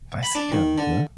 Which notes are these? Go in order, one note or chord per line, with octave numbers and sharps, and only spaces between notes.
B5
D4
D#3
D3